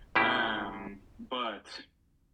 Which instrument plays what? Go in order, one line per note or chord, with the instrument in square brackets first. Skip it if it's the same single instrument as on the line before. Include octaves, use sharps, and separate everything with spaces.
[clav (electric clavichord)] A2 C#3 A#3 E4 G4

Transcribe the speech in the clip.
Um, but